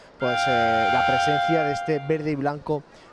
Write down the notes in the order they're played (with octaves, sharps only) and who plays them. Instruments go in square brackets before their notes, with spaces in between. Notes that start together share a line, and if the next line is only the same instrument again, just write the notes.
[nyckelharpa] F5 G5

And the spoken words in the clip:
pues eh, la presencia de este verde y blanco